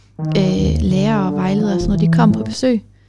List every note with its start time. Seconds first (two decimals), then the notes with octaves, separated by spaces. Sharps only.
0.19 D#3
0.57 D#2
0.90 D3
1.59 F3
1.81 E1
1.94 E3
2.30 A2